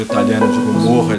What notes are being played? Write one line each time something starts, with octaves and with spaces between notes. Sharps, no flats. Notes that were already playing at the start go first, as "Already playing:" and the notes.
B3 C#5
B3 B4
E3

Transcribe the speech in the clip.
italiano de Gomorra e